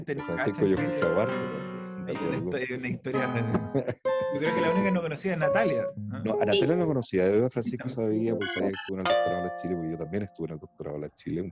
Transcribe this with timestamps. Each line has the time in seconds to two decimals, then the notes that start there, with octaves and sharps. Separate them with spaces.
0.19 D4 A5 B5 F6
0.76 D3 F3 A#3 D4 C5 B6
1.02 F#3 C6 F6
1.29 B2 G3
1.59 A4
2.15 C#3 G3 G#3 D#4
3.13 G#3 B3 G5
4.05 C5 A5
4.45 A3 B4 A5 A#5
5.43 C#5
5.97 G#2
6.34 G#4
8.11 F3
8.27 F3 A3 C4
8.41 F4 F#5 C6 C#6 F#6 G#6
8.60 G#3 B3 C4 D4 D#4 F4
8.73 G#5 A5 E6 F#6 G6
9.05 F3 D5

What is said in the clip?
Francisco yo he escuchado harto también. ¿de Hay una, historia. de- Yo creo que la única que no conocía es Natalia. ¿no? No, a Natalia no conocía, yo a Francisco sabía porque sabía que estuvo en el doctorado de la Chile, porque yo también estuve en el doctorado de la Chile un